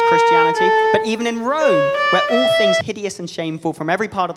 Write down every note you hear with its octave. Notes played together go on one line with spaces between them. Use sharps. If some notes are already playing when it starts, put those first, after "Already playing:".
Already playing: A#4
A4
C#5
D5
E5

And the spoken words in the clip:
Christianity, but even in Rome, where all things hideous and shameful from every part of